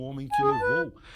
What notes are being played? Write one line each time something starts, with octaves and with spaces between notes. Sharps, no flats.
G#5
G#4
A5
B4